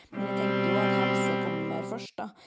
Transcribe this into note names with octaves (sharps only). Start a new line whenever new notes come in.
B2 G3 C4